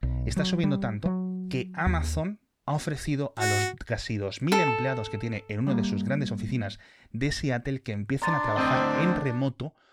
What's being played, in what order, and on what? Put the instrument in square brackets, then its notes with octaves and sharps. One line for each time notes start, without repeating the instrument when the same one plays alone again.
[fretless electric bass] B1
F#3
G3
F#3
D#2
[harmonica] F#4
[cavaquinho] A4
[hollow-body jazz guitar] A5
G3 A#3
[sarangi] D4 [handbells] A#5 C6 A6
[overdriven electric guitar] D2 D#5 [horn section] C4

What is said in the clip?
está subiendo tanto que Amazon ha ofrecido a los casi 2.000 empleados que tiene en una de sus grandes oficinas de Seattle que empiecen a trabajar en remoto